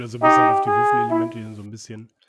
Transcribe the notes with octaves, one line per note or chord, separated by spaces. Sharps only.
D#4 G4
G#4
E4